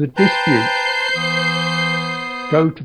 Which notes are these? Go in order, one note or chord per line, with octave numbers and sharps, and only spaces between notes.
B4 C5 G5 A5 A#5 G6 C7
E3 B3 D#6